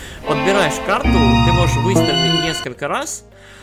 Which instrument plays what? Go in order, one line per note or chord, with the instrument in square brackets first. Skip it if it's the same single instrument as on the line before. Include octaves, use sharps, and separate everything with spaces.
[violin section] A3 C4
[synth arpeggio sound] C2 [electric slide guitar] A#2 A#3 G5 [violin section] A#5 D#6
[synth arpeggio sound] E3 [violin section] F4 F#6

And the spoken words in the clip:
подбираешь карту, ты можешь выстрелить несколько раз,